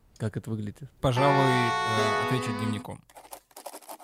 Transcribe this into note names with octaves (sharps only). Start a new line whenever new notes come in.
B1 F#4 G4 D5 F5 A5
B3 G#4 E5